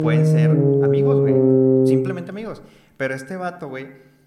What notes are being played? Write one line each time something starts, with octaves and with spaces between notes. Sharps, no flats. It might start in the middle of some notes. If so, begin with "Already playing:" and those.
Already playing: D#3
C#3
C3